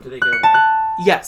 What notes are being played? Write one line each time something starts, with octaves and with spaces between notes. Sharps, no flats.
F#6
C#7
A5
F#6